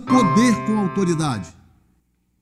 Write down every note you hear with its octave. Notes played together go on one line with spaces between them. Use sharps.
C3 C6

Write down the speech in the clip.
poder com autoridade.